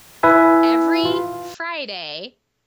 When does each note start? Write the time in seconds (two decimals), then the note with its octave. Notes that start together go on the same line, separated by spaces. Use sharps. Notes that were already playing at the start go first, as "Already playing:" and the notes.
0.23 E4 B4 E5 G#5
1.05 F4